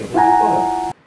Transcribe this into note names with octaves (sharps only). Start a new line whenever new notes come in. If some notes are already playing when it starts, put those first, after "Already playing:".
E4 F4 F#5 G#5 A#5